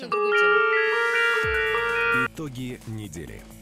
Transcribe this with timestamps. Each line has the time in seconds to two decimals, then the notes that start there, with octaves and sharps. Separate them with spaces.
0.11 G#4 D6
0.32 F6 A#6 D7 F7
0.52 A4 F6
0.73 G#6 B6
0.93 A#4 D6
1.13 F#6 A#6 D7 F7
1.34 A4 D6
1.54 F#6 A#6
1.74 A#4 D6
1.95 F6 A#6 D#7